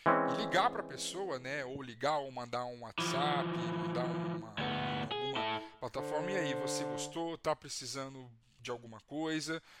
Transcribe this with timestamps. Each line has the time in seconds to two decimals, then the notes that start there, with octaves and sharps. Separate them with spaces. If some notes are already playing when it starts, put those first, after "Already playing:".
0.06 E3 G#3 C4 C#4
2.98 E3 F3
4.58 D2 B3
5.11 G#4
5.36 E4 A4
5.97 D3 C5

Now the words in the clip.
e ligar para a pessoa, né? Ou ligar ou mandar um WhatsApp, mandar uma em alguma plataforma. E aí, você gostou? Tá precisando de alguma coisa,